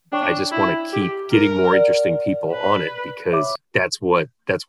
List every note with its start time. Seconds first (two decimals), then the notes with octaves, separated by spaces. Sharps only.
0.12 D4 C#5 G5 C#6
0.52 E4
0.92 G4
1.32 A#4
1.72 A#4 D5 F#5
2.53 B4
3.32 C#5 E5 B5 D6